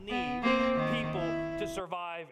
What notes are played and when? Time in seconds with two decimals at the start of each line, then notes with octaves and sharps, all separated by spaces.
0.10 B3
0.42 A#3 C4
0.76 D#3
1.14 E4